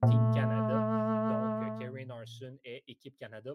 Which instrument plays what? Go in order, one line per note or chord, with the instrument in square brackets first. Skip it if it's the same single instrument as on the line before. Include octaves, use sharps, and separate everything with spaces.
[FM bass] A#2 [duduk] A3